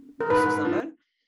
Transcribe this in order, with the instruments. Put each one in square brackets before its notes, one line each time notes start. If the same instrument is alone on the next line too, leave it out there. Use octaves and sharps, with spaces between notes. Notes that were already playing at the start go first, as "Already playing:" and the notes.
[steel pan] A#4
[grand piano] G#2 [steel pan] B4
[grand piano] F3